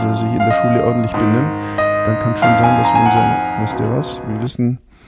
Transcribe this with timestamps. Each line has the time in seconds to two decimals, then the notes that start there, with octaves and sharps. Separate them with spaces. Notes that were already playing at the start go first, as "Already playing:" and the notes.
Already playing: F#2 F3 F5
0.40 F5
0.50 D#5
1.14 G#2 D#3
1.78 D#5
2.42 F2 D#3 F5
2.64 G#5
2.85 A#5
2.95 G#5
3.06 F#5
3.16 G#5
3.70 C#2 B2